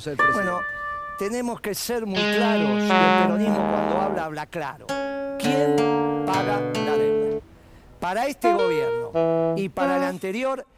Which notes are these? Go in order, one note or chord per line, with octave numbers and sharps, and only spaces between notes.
D5
G#3
F#3
D#2
C#4
D3
A#3
B2
A3
F4
A#4
E3
C#4